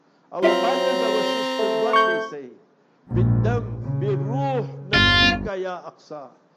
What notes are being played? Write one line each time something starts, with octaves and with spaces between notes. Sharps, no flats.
F#3 C4 F4 E5 F5 A#5
A3
C#6 G6
A#1 G#2
C#3
G1 E2 F4